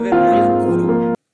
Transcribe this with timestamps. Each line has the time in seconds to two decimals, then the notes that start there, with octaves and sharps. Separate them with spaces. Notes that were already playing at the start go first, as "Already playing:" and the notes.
Already playing: A#3
0.12 C4 F4 F5
0.30 G#2
0.49 G#3
0.68 F3
0.88 A#3